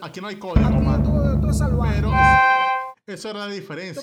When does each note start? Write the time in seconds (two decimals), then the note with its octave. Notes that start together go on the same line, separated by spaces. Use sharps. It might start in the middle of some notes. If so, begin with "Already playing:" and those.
0.56 G1 C#2 A3
2.12 C5 G5